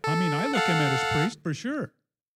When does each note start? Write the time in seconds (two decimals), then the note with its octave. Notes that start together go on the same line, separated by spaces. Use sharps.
0.04 A4
0.53 A4 F5 F#5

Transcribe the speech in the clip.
I mean, I look them at as priests for sure.